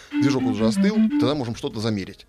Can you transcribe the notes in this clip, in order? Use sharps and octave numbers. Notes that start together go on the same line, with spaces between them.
D4
C4
A3
G3
A3
D4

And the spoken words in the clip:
движок уже остыл, тогда можем что-то замерить.